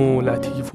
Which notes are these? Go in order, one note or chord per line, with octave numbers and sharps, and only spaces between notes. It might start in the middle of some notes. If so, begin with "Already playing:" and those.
Already playing: D#2 E3 G4
F1
B2 C#4
C#4